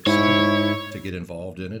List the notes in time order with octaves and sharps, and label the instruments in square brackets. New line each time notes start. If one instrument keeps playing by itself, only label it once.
[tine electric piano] G#2 [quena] E4 [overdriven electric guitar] C#5